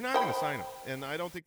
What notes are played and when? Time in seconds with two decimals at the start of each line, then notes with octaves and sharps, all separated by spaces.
0.14 C5 G5 B5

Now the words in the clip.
not going to sign him, and I don't think